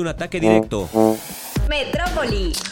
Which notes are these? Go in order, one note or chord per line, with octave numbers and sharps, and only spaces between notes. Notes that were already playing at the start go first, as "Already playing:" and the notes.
A2
A2